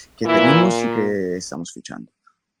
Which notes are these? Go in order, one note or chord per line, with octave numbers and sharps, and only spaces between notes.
A#2 E3 E4